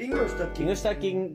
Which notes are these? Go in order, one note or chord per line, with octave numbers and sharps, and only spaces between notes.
G1 E3 G#3 B3 D4 F#4 A#4 F#5